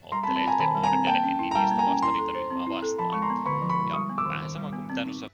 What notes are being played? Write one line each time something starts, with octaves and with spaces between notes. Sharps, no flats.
G3 A#5 C6
A5 B5
C4
A5 B5
F4 G#5 A#5
D#3 A5 B5
G3
G#5 A#5
C4
A#3 G5 A5
C#4
E4
A#5
G3 G5 A5
A#3
G#5 A#5
C#4
E4 A#5 C6
A4
C5
C4
E4
A4
F3 A5 B5
G#3 C#6
A#5 C6
B3
D3 B5 C#6
F3
B5 C#6
G#3
G3 C#6 D#6
B3
D6 E6
D#3
D#3
G3
B3
C4
D#4